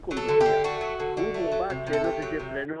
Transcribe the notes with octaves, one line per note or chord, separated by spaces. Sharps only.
F#3
A4
D3
G4
D3
A3 F#4
F#3
D3
D3
A3
F#3
C3
C3
A4
A3 G4
F#3
C3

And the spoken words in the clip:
conducía. Hubo un bache, no sé si frenó